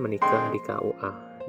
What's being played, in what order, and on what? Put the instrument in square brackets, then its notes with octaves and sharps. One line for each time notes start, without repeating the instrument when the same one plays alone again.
[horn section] D3 G#3 C4 [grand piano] C6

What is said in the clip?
menikah di KUA